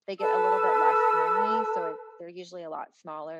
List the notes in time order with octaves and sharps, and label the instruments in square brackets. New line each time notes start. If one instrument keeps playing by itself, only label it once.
[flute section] A4 B4 A5 E6